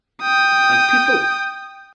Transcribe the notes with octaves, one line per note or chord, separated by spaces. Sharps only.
G5 D#6